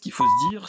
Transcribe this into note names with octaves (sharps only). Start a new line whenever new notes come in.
B5